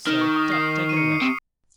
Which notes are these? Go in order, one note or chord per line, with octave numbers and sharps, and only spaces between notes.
D#3 F6
C#6
D#6
C7
D#7
C#7
C7
C3